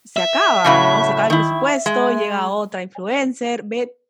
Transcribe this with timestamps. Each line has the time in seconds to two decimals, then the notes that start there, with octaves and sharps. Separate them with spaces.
0.16 E5
0.64 A2 C#3 F#3
1.30 D#3 E4
1.86 G#3